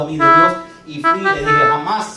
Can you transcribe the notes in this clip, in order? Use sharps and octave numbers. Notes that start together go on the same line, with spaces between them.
E4
E4
G4
A4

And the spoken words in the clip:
a mí de Dios y fui y le dije, jamás